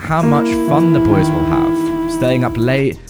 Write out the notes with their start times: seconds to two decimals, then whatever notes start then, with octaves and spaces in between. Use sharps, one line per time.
0.23 A#3 E4
0.68 E3
1.11 D#3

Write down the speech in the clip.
how much fun the boys will have. Staying up late,